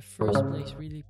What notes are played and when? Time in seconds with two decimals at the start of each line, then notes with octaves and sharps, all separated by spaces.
0.21 A2
0.28 G#2
0.35 C#3